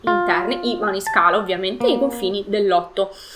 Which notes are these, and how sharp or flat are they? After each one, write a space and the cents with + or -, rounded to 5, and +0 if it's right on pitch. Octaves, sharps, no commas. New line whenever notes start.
F4 +15
A5 +0
A#3 +30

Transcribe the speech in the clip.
interne, i vani scala ovviamente, i confini del lotto.